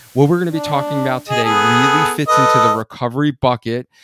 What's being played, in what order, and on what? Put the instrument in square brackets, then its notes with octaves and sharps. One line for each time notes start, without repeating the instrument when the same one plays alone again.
[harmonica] D4
G#4 D#5
B3 G#4 A4
A4 B4 D#5